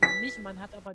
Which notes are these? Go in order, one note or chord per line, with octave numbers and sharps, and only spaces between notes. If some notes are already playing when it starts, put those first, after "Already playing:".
B6